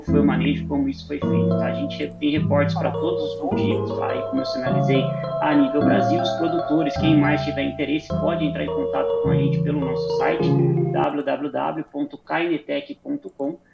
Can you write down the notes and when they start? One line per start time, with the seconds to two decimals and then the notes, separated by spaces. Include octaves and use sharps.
0.08 E2 E3 G#3 C4 E4
1.22 G#2 F3 A#3 E4 A#4 C#5
1.51 C5 E5
2.36 G#2 E3 G3
2.94 A#4 C#5
3.51 G#2 G3 A#3 E4 G4 A#4
3.70 G#4 C5
3.90 A#4 C#5
4.09 C5 E5
4.37 C5 E5
4.66 C#3 E3 G3 C#5 F5
4.95 C5 E5
5.24 C5 E5
5.52 C5 E5
5.81 A#2 G3 C4 E4 C#5 F5
6.00 C#5 F5
6.19 E5 G5
6.38 F5
6.48 E5
6.59 C#5 F5
6.96 E2 C#3 G3 E5 G5
7.24 E5 G5
8.10 E2 E3 G3 C5 E5
8.68 A#4 C#5
8.96 A#4 C#5
9.10 A#4 C#5
9.24 E2 C#3 E3 G3
9.82 A#4 C#5
10.10 A#4
10.20 G#4 C5
10.39 C#3 E3 G3 C#4 F4 G#4
10.59 G4
10.77 F4